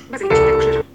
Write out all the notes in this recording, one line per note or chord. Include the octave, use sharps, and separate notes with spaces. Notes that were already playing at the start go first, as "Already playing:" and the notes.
G4
C2 A4